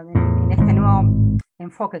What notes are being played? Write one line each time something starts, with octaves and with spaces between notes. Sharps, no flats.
E2 A2
G#1 A2 G#3